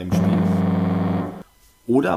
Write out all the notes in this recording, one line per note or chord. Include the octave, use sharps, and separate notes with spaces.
G2 F3 G3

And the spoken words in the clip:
im Spiel. Oder